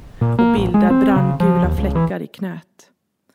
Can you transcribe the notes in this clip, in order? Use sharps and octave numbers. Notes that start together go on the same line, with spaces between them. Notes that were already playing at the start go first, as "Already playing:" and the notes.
A#2
A#3
A1
G#3
C4
C#3
F3
D#2
C#2
E3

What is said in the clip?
och bildar brandgula fläckar i knät.